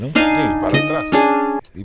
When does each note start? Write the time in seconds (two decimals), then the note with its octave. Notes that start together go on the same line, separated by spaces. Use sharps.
0.15 D4 D#4 F5 G#5
0.74 D#5
1.12 C#4 D4 G#4